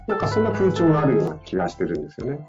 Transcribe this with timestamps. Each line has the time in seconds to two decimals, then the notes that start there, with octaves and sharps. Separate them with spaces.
0.09 A4
0.21 G#2
0.31 B4
0.53 G#3 B4
0.76 A4
0.87 D#3
0.98 G#4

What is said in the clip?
なんかそんな風潮があるような気がしてるんですよね。